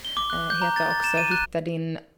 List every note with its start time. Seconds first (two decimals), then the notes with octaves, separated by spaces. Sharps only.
0.05 G7
0.17 D6
0.30 F#6
0.50 G6
0.62 A#5
0.76 A6
0.91 A6
1.04 E7
1.17 D#7
1.31 F#6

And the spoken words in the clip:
Eh, heter också Hitta din